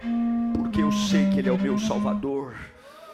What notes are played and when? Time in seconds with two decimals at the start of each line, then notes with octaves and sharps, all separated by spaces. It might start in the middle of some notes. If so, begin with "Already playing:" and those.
0.02 A#3
0.72 G#3
1.08 G3
1.43 G3
1.51 F#3
1.58 G3
1.67 G#3
1.81 A3
1.91 G#3